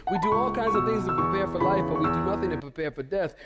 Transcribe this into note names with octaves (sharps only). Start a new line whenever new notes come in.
F#5
A5
B5
C#2 C#6
C#6
B2 E6
E6
E2 C#6
C#3 E3 B5
C#6
E2 E6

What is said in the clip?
We do all kinds of things to prepare for life, but we do nothing to prepare for death.